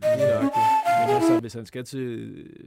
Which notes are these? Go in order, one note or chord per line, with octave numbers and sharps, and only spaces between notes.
D#5
D5
C#4
A5
F5
G#4
E4